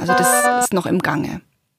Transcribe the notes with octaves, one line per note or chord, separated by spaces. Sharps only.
B3 C5
C5
D5
B3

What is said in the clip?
Also das ist noch im Gange.